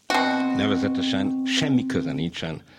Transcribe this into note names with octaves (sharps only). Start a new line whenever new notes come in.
B2 C4 F#4 G5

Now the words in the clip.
nevezetesen semmi köze nincsen